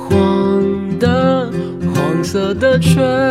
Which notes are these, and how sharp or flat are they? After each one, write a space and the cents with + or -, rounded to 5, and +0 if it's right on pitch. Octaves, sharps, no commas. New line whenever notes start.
G3 +0 G4 +0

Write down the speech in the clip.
色的全